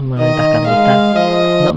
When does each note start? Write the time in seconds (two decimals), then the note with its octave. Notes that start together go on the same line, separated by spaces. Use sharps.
0.18 D#3 D#5
0.66 G#3 F5
1.15 F3 D#5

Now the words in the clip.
memerintahkan kita untuk